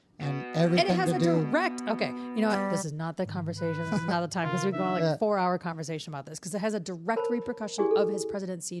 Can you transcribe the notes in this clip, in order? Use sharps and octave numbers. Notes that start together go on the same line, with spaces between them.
B3 F#4
G3
G#2 D#3
B4
C#3 F4 A#4
E3 D4 D#4 E5
A#4 C5 C#5 A5 B5
E4 G4 G#4 D5 G#5
A4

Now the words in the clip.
and everything. and it has a do. direct okay you know what this is not the conversation this is not the time because we can go on like Yeah. a four hour conversation about this because it has a direct repercussion of his presidency